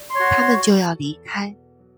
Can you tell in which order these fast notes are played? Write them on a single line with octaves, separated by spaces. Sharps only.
C6 C#5 F#4